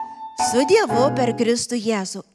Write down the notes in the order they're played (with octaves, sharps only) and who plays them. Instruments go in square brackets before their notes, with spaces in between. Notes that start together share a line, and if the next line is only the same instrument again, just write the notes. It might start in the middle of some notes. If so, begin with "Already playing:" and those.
Already playing: [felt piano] A5
F#5 A5
B2 G#3 B3 D4 F5 G#5